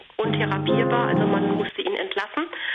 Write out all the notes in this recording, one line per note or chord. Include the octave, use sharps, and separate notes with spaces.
G1 G2 D#3 G#3
D#2 C#3 G#3 C4 F4
A#1 G#2 D#3 G3 A#3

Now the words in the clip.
untherapierbar, also man musste ihn entlassen.